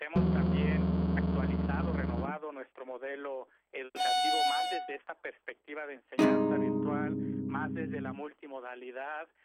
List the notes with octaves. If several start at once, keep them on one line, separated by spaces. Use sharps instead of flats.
D#2 E3 F#3
F#5
G2 C3 G#3 D#4